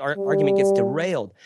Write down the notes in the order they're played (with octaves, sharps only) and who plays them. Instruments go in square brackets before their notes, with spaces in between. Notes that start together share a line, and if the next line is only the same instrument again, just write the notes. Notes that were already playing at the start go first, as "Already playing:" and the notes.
[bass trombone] G3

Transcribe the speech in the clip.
ar- argument gets derailed.